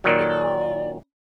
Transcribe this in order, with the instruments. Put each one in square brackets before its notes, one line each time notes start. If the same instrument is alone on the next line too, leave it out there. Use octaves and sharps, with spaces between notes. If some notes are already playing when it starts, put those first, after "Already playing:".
[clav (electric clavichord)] A#2 D#3 F#3 [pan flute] D5